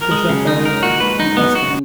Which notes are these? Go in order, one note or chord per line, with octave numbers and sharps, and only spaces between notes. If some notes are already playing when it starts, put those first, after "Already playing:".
Already playing: F2 F3 A#4
G#3
F#2 C#3 F#3
D#4
G#2 G#3
A#4
A#2 A#3 F#4
G#2 G#3 B4
F#2 F#3 D#4
G#3
F#2 F#3 B3
F#4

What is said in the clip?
ska köpa eh, en pasta hem